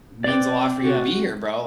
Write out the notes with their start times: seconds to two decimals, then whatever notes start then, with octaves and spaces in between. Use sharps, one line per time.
0.24 C4 B4 D5 D6
0.81 F#4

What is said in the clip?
means a lot for you Yeah. to be here, bro.